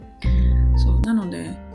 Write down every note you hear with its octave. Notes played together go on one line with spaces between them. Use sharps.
B1